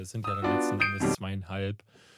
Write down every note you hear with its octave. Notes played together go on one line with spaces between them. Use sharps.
D#6 E6
B3 D4 F4 F#4
D#6 G6 C7 D7
F2 B2 D#3 F#3 G3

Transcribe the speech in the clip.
es sind ja dann letzten Endes zweieinhalb.